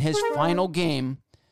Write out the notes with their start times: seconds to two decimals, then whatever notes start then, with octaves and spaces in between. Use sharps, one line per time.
0.13 G#4
0.21 A#4
0.30 D4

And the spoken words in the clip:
his final game